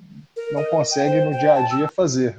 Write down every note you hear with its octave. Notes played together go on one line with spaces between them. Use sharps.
A#4
D#5
G5
C5
G5
A5
E6